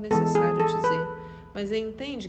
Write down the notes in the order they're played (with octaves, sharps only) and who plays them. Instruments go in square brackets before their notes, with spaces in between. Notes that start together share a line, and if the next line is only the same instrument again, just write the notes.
[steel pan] E3 G#3 B3 A4
G#4
A4
B4